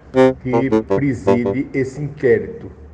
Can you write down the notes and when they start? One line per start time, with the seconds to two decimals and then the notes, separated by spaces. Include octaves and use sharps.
0.16 C3
0.53 A#2
0.72 A2
0.91 G2
1.27 G2
1.45 G2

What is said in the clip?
que preside esse inquérito.